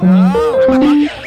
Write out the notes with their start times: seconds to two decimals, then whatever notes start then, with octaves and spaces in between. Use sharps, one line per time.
0.02 F#3
0.35 A#4
0.53 C5
0.68 C4
0.82 D4